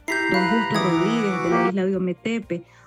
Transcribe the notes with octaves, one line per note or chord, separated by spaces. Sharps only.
E4 G4 A#5 G6 B6 C7
B4 F5 B5
E3 E5 F#5 D6 D#6 G#6
F#4
A#3 G4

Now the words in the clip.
don Justo Rodríguez de la isla de Ometepe,